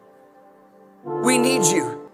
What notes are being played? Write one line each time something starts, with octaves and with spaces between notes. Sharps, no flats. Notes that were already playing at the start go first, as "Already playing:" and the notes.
D3 D#3 B3 F4 A4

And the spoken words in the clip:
We need you,